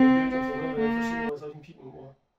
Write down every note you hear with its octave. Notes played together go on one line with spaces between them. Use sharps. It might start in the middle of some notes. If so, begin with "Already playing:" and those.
Already playing: C4
C4
A#3